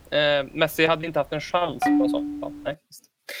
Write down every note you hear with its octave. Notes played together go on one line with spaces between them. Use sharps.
D4 F#5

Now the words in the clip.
Eh, Messi hade inte haft en chans på en sån plan. Nej, visst.